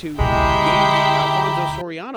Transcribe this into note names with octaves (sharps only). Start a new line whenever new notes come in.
D2 B2 G#3 E4 G4 G5 A#5 B5